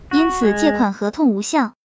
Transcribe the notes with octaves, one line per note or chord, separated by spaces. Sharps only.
F#4
G#3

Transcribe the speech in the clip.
因此，借款合同无效。